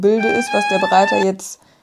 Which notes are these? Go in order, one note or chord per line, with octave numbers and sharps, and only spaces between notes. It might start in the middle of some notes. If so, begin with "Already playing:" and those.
G5
G#5
A5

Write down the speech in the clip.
Bilde ist, was der Bereiter jetzt